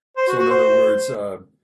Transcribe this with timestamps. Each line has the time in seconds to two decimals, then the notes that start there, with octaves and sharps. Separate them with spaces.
0.17 C5
0.28 F#4
0.39 F#4
0.50 C5